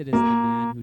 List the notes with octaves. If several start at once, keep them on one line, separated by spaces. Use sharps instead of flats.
A#3